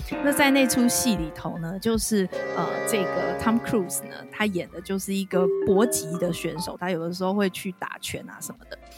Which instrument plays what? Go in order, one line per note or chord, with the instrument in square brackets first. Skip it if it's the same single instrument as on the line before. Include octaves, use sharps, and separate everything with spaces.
[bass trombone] F3 [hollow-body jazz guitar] D4 D#4
[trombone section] A#2 G#3 [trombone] C#3 [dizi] G4 [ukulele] C5 C#5
[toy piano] G4
D#4
D#5
D6
A5